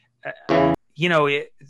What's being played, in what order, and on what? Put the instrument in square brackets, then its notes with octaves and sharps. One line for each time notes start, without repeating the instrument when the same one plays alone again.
[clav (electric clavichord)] E2 C#3 E3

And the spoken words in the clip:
Uh, you know, it,